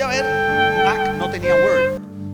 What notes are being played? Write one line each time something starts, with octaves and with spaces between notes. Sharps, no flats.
A4 G5
C5